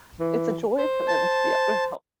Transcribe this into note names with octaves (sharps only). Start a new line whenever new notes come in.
E3
C5
A5